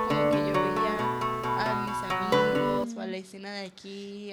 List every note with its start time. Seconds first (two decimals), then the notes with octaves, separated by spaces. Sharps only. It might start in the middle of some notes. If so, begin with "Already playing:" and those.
Already playing: A3 B4
0.10 D3
0.32 D3
0.54 F#3
0.76 A3
0.99 B2
1.21 A3
1.43 B2
1.66 B2
1.87 B2
2.10 F#3
2.32 D3 B4
2.55 D3